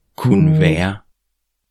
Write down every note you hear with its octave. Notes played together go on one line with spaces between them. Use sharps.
B2
G3
D#3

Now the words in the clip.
kunne være,